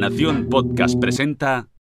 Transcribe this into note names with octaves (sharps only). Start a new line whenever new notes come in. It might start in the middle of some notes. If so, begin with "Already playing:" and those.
Already playing: A#2 G3
E2
B2
B2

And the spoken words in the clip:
Nación Podcast presenta